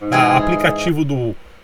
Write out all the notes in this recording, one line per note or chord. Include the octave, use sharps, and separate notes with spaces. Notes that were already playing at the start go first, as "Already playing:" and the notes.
Already playing: G#2
E3 G#3 G#4